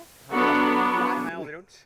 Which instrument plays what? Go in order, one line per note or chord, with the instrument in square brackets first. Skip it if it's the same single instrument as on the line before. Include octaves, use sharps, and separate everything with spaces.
[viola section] F#3 B3 D4 F#4 A4